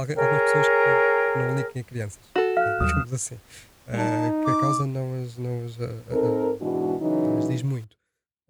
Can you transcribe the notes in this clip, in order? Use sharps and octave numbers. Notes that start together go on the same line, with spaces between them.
G#4 A#4 C#5 G5
F#4 A4 E7
F5 F6 F#6
D#2 F#3 G3 D#6 F6 E7
D#4 A5
D6
C4 D#4 A4 A#4
G#2 B2 E3 G#3 D4 F#4
C#3 E3 F#3 D#4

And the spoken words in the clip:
algumas pessoas que, que não liguem a crianças, digamos assim, uh, que a causa não as, não as, uh, uh, não as diz muito.